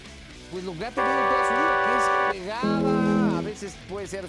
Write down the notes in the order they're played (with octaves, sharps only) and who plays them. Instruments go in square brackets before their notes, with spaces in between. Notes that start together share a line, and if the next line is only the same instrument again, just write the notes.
[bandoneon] G4 B4 C#5 D5 F#5
[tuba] E2 [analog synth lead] G#3